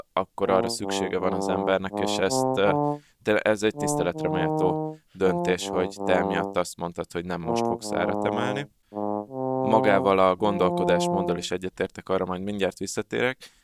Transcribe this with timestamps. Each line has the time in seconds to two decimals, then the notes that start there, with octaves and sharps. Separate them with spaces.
0.44 A#2
0.82 G2
1.18 G2
1.92 G#2
2.29 C3
2.65 D3
3.76 D3
4.13 D#3
5.24 F3
5.61 G2
5.98 G2
7.45 A#2
7.83 G#2
8.93 G#2
9.30 C3
10.41 F3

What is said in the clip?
akkor arra szüksége van az embernek, és ezt, de ez egy tiszteletre méltó döntés, hogy te emiatt azt mondtad, hogy nem most fogsz árat emelni. Magával a gondolkodásmóddal is egyetértek, arra majd mindjárt visszatérek.